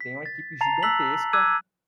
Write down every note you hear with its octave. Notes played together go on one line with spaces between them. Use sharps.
B6
A6
A5 A#5 A6 C7 F7
E6 F#6 B6 F#7
D6 E6 F#6 G#6 D#7